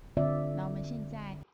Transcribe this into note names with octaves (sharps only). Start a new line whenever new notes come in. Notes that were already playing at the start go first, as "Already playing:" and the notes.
D3 C4 F4 D5 E5